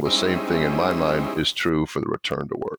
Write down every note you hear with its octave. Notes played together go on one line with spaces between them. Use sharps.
G3 G#3 C4 C#4 D#4 E4